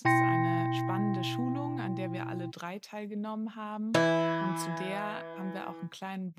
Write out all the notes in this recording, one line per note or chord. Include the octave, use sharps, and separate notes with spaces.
B2 E4 G5 C6 A#6 C#7
E3 E4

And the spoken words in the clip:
ist eine spannende Schulung, an der wir alle drei teilgenommen haben. Und zu der haben wir auch einen kleinen